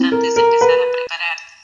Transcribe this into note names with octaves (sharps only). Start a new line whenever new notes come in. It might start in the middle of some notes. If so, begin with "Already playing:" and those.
Already playing: C4 E4
A#4
A#4
B4